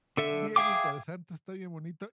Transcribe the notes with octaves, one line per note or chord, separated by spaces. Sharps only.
D3 A4 E5
G#4 E5 F5 G5 D6